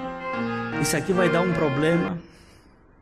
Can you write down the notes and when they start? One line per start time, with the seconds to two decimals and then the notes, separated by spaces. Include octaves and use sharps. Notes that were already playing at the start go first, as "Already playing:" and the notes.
Already playing: F3 C4
0.20 C5
0.33 A#2
0.46 G#4
0.72 D#3 A#4
1.12 A#3 G4
1.25 F4
1.51 C#4 F4
1.92 D#3